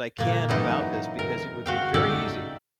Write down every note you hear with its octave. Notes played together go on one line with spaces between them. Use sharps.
A#2 A#3
E3 F#3 D#4
A#4
F#4 F5 G5
D#4 G4 A4 D5 E5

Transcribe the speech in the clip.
I can about this because it would be very easy